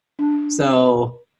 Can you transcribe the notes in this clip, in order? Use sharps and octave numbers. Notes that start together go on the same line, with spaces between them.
D4